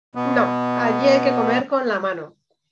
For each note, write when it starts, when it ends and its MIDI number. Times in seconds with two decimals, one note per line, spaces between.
0.15 1.59 47
0.15 1.59 59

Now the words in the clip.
No, allí hay que comer con la mano.